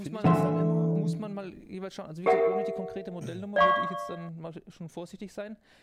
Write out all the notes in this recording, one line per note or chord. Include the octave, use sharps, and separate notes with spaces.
D3 E3 E5 C6
G4 A#4 E5 F#5
D5 F5 C#6